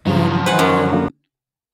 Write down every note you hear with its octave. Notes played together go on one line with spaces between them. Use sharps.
G2 C#3 F3 F#3
B4 C5 F#5 G#5 C6
F#2
D3 A#3 F#4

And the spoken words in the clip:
En ehm,